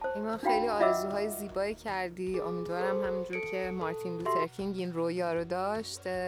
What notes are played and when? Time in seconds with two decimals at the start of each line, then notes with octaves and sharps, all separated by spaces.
0.01 C5 A5
0.43 D4 D#4 F#4 F5 G5 B5
0.80 F4 D#5 E5 F#5 D6 E6
2.34 G#4
2.77 G#4 A4 C5
3.33 A4 C#7 D7
3.81 A4
4.25 F#4 G4 A4 E5 C6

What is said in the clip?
ایمان خیلی آرزوهای زیبایی کردی. امیدوارم همینجور که مارتین لوترکینگ این رویا رو داشت